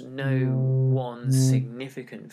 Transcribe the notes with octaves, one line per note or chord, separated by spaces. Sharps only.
C#3
C3
C3